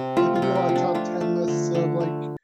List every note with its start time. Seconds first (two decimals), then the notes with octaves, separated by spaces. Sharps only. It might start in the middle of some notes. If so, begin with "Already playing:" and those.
Already playing: C3
0.17 A3 F4
0.36 F4
0.42 C3
0.55 G4
0.69 F3
0.76 D4
0.95 A3 F4
1.21 A3
1.48 D3
1.75 D3
2.00 A3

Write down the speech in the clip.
Like they do a lot of top ten lists of like